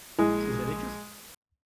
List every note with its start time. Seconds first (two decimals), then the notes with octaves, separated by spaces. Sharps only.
0.19 A#1 G#3 E4 G#4